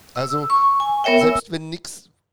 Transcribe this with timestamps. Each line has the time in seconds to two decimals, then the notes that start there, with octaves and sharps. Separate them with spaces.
0.16 E6
0.50 C#6
0.80 G#5
1.04 B3 A#4 C#5 E5 G5
1.21 E6